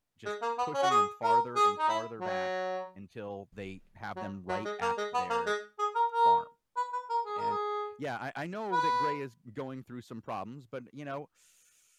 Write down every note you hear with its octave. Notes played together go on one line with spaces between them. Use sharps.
G#3
A#3
B3
C#4
F#4
G#4
A#4
G#4
D#4
E4
F#3
F#3
F#3
G#3
A#3
G#3
B3
A#3
G#3
G#4
A#4
A#4
B4
B4
A#4
G#4
A#4
G#4
B4